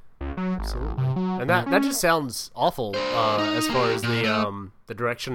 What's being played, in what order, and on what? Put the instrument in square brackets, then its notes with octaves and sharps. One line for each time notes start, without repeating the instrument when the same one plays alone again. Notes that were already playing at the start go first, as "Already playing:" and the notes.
[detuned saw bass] C#2
F#3
G#1
A1
C3
F#3
A#2
C#4
[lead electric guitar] D4 C5
D#4
A#3 G4
A#2
A3